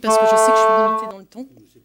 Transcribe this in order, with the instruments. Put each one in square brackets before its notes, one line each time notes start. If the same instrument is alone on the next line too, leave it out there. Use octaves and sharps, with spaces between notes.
[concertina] A3